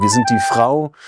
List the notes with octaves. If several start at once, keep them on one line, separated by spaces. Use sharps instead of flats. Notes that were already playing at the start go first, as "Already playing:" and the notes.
B5
A5
G5